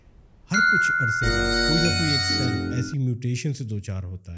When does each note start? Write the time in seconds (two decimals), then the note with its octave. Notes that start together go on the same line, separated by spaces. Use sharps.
0.54 F6 F#6 C7
1.23 F#1 A#2 D#5 F#5
1.85 F#2 D#7
2.29 F1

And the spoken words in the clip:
ہر کچھ عرصے بعد کوئی نہ کوئی ایک سیل ایسی میوٹیشن سے دو چار ہوتا